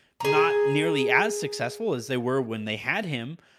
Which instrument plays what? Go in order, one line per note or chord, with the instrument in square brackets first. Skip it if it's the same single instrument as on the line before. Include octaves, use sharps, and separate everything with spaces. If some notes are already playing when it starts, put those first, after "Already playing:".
[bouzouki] G#4 A#5